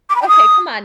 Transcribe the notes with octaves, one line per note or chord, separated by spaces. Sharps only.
D6
B5
G5
D#6